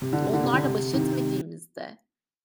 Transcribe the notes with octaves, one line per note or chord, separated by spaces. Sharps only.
C3
D3
C3
D3
C3
D3
C3
C3 D#3